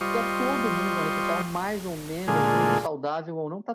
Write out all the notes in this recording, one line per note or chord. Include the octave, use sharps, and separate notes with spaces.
G3 F4 C5 D#5 C#6
A#2 D3 G#3 A3 F4 G#4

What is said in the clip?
Está todo mundo na rede social, mais ou menos, com uso saudável ou não, está